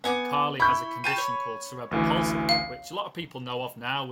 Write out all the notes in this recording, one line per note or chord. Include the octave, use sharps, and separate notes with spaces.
B3 F#5 G#5 D6
E4 B5 C#6 G6
F4 G5 A5 D#7
C#5
A1 D2 E3
F5